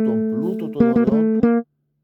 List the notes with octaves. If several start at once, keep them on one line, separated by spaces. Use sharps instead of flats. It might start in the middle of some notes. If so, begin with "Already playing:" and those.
Already playing: A3
A#3
A#3
G#3
A3
A#3